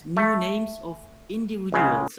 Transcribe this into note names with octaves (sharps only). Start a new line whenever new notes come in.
A3
C#2 C#3 G#3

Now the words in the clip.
new names of individuals